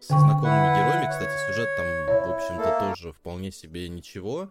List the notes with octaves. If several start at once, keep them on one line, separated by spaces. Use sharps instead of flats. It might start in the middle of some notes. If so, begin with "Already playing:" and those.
D3 G5 C#6
E4 B4 F#5
C#5
E4 C#5
A3 A#3 A4